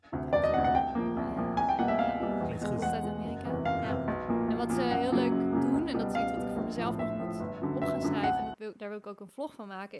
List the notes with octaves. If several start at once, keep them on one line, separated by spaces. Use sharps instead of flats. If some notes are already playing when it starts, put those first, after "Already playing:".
D2 C3
E1 D5
D#5
D2 C3 F#5
F#5
C2 G5
A#2 F3 A#3
C2
A#2 F3 A#3
C2 G#5
G5
B2 G3 A#3 F#5
E5
C2 F5
B2 G3 A#3
E2
B2 G#3
E2 F#5
B2 G#3
F#1
E2 C3 E3
F#1 F5
E2 C3 E3
B1
A#2 F3 A#3
B1
A#2 F3 A#3
F#2 F#5
C#3 F#3 A#3
F#2
C#3 F#3 A#3
C#2
B2 G3
C#2 F5
B2 G3
A#1
A2 F3
A#1 E5
A2 F3
G1
F#2 D3 F#3
G1 E5
F#2 D3 F#3
C2 F#5